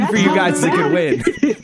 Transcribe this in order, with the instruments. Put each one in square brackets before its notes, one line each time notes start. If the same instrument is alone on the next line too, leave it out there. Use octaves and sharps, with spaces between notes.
[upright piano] F3
[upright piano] F#3 [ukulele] D4
[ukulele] D4
F#4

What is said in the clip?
that's for you guys is a good win.